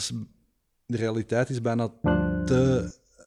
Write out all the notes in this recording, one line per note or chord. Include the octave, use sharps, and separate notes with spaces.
D2 G2 F3 D4 C5 F#6